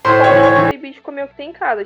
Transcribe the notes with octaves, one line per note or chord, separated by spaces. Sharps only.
A2 C5 C6
C#5 C#6
E3
C#5 C#6
E3